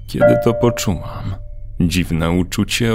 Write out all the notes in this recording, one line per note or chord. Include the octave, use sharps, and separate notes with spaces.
B4 D5 F5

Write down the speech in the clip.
kiedy to poczułam– Dziwne uczucie